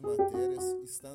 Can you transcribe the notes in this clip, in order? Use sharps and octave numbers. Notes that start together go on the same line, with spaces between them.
G#4
G4
F#4
F#4